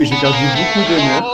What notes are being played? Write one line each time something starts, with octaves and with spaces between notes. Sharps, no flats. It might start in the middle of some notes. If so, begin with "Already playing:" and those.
B3
B3
A#3
A3
G3
G#3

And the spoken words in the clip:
j'ai perdu beaucoup d'honneur.